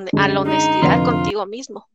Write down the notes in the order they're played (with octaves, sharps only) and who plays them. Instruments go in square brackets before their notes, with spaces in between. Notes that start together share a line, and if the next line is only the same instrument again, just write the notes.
[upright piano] F#2 D3 G#3 D4
[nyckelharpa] D#4
[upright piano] F1 F2 D3 F3 B3 [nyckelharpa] F4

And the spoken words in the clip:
la honestidad contigo mismo.